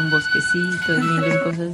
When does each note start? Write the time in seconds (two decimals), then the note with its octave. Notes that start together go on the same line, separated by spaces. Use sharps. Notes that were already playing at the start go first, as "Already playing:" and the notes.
Already playing: F#6
0.82 F#6
1.01 E6
1.21 C#5